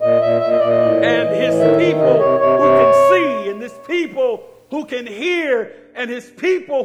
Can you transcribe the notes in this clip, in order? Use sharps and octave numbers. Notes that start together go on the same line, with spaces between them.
A#2 D#5
A#2 E5
A#2 E5
D#5
A#2 D5
D#5
A2
E3
E3
A2
D#3 E5
D#3
C3 D#5
C3 C#5
C3 C#5
C3 C#5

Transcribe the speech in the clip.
And his people who can see, and his people who can hear, and his people